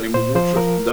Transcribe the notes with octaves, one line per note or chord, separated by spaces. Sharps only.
A#2 C5
F3 C5
F3 A#4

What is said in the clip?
ni mogućnosti da